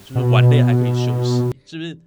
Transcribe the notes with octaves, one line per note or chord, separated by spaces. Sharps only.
B2